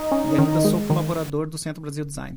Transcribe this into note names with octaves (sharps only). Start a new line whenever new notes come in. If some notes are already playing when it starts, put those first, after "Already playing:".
Already playing: D#4 D#5
C#4
D#3
G#3
D#3